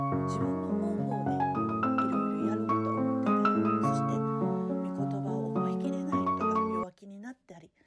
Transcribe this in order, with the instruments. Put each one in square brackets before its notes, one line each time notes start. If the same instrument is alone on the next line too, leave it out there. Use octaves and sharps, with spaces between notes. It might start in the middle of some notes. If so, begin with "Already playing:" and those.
Already playing: [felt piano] C#3 C#6
F#2
F#2
G#3
C#3
G#5
F#2 F#5
G#5
A2 D#6
D#6
C4 E6
E6
G#3 D#6
A2
A2 C#6
C4
G#3 D#6
E6
A2
D#6
C#3 C#6
A3
F#3
C#4
C#3
A3
F#3 D#6
C#4
F#2 C#6
C#6
A3 D#6
C#6